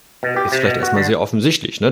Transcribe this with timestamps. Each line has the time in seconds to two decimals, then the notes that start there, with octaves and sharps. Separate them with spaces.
0.23 B2
0.36 G4
0.52 C3
0.65 B2
0.83 F#4
0.96 D3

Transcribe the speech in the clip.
Ist vielleicht erstmal sehr offensichtlich, ne?